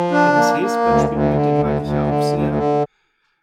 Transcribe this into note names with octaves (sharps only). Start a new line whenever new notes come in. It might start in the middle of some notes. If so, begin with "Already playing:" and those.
Already playing: F3
D4
A#3
A#3
D2
D2
D3
D2
D2
D3
D2
D3